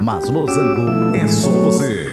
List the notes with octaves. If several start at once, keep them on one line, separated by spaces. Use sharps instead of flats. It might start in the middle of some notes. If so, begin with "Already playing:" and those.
G4
C#4 F#4 G4 D6 E6
B2 F3 A3 E4 E6
A2 E3 G#3
F#3 A3 C#5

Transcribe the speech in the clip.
Mas Losango é só você.